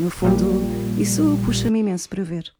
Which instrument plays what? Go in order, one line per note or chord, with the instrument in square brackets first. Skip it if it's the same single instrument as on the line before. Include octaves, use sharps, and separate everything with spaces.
[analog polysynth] A#1 A#2 G3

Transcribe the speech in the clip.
No fundo, isso puxa-me imenso para ver.